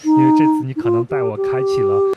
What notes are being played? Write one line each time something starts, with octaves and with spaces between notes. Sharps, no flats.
D#4
D#4
F4
G4
G4